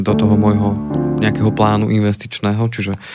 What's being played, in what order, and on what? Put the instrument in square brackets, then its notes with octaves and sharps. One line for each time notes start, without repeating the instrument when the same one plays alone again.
[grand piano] D2 D3 A3
D2 D3 F3 C4